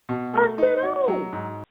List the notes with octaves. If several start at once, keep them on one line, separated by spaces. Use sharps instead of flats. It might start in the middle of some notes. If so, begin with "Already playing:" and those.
B2
A3
D#4
F#4
F#3
G#2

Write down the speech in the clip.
I said, oh,